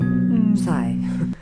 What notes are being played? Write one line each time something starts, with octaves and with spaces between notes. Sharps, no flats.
B2 F#3 B3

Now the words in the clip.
Mm. Vsaj.